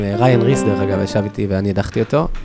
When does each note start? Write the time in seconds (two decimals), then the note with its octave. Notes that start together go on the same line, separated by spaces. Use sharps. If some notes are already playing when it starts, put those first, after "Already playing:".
0.13 F4
0.32 G3
0.52 C4
0.71 G3
0.90 D4
1.10 D4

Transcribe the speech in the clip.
אה, ריין ריס, דרך אגב, ישב איתי ואני הדחתי אותו.